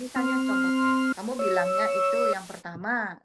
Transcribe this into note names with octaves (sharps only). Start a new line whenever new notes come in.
C4 C6 F6
C#5 E6